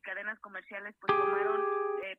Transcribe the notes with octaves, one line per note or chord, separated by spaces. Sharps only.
G4 G#4